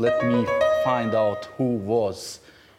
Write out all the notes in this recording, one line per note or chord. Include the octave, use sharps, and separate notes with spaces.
D#5
C#5
B4
C#5
D#5